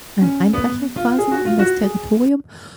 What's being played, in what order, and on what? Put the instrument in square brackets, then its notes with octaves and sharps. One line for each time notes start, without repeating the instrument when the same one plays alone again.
[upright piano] C#4
B3
F4
G#4
F#4
F4
F#4
G#4